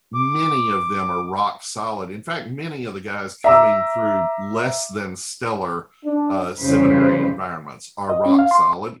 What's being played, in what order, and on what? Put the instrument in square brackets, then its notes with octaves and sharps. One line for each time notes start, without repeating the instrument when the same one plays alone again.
[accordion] D6
[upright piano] E5 A#5 D6 E6
[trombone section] D4
[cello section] F2 C#3 E3 G3 B4 C5
[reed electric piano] D#5
C#4
F5
C6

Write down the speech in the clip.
many of them are rock solid. In fact, many of the guys coming through less than stellar uh, seminary environments are rock solid